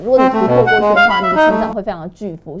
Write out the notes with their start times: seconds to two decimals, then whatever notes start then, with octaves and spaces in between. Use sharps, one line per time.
0.17 C4
0.34 A3
0.47 B2
0.67 F#5
0.81 G#3
0.96 F5
1.10 B5
1.22 E5
1.36 D#4
1.49 A3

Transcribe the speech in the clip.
如果你突破过去的话，你的成长会非常的巨幅。